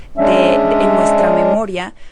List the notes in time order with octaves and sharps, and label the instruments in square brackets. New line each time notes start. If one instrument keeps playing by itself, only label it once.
[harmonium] G#3 C#4 D4 [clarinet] E5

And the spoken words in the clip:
de, en nuestra memoria